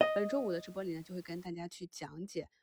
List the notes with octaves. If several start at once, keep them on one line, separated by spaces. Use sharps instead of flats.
D#5